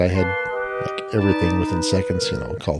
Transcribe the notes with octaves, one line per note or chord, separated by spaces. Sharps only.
A#3 B4 A5 C6
G4 D#5
D#4 B4 D5 A5
B4
A#4